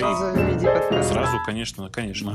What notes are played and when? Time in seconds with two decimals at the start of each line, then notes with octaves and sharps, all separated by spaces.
0.02 E5 A#5 B5 C#6 D#6
0.34 D#1 A#1 G2 G#3 D4 E7
0.48 B1
0.64 G#4 A4 C5 D5 D#5
0.90 E1 G3 F4 F#4 D#5 F7
1.23 A5 B5 E6 G#6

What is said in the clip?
Сразу в виде подкаста. Сразу, конечно, конечно.